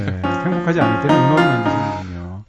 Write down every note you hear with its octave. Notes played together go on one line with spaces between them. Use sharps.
F3 C#4
F3
F3 C#4
F3 D#4
C#3 F4
C#3 D#4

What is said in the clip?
네. 행복하지 않을 때는 음악을 만드시는군요.